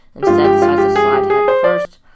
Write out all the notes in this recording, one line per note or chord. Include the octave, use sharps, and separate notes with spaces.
G4
G2 F3 G#3 F4
G4
F4
G4
G#4
G4
G#4
C5
D5